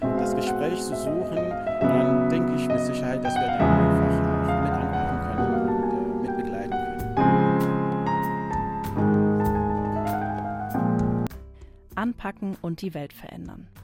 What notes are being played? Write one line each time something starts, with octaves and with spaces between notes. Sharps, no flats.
B2 G#3 C4 E5
F5
F5
F#5
E5
D#5
D#5
D#5
F5
E5
C#3 F#3 B3 E5
D#5
G5
F#5
F5
E2 C#3 F3 G#3 E5
F5
F5
F#5
F#5
B2 G3 A#3 F#5
F5
A5
G#5
G5
F#5
C#3 F3 G#3 C4 G#5
A#5
A5
G#2 D#3 G#3
A5
G#5
A5
A5
E5
F5
F#5
G5
G#5
F5
F#5
A#2 F3 G#3 C4 G5